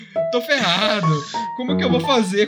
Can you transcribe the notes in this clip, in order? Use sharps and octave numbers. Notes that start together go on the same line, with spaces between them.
E5
D#5
C#6
A#5
F#2
E3
A5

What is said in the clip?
tô ferrado. Como que eu vou fazer?